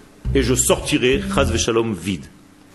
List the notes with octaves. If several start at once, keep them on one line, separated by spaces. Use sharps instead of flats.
B1
D3
G3
E1